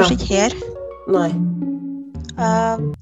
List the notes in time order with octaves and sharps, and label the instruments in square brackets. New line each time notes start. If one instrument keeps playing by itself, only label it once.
[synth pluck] B1
F#4
A#4
C#5
C#6
D4
F3
C#4
D#2
F3
C6
D3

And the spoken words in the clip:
kanskje ikke her. Nei. Eh,